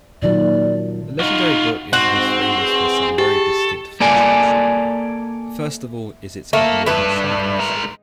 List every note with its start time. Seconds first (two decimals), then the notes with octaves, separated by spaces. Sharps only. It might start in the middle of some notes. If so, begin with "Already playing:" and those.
0.22 A#2 D#3 F#3 D5
1.20 D#4 F4 F#4
1.93 G#2 C4 F#4
2.56 E2 G#4
3.18 G4 A4
4.00 A#3 A4 D5 G#5
6.53 A3 A#3
6.86 G2 A3 B4
7.60 G#3 A#4